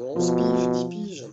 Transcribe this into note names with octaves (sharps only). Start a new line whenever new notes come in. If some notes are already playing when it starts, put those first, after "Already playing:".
B2 F3